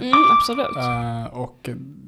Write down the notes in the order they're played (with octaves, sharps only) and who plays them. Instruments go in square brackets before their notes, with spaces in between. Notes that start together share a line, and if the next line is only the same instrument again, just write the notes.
[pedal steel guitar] D6